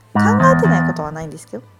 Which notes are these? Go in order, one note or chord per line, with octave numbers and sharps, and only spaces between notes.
G#2
E2
E2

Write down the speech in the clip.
えてないことはないんですけど